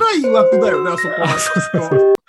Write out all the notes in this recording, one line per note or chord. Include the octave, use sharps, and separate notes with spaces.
C5
F#4
E6
A#6
D#5
D#6
G6
D#5
G4